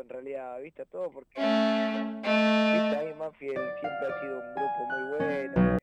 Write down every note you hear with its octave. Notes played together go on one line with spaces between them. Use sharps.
A3 C#4 E5
A3 D#5
D5
F5
D5
G#5
F#6
C#4
B1